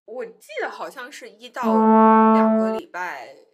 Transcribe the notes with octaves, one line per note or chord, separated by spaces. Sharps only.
A3